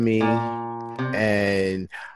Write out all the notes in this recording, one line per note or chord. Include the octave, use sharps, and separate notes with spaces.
A#2
C3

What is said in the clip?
me and